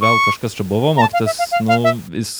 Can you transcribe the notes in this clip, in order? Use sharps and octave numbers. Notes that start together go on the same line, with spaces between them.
C#6
A#5
A5
F5
E5
F5
F5
F5
E5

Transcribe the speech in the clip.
vėl kažkas čia buvo, mokytis, nu, jis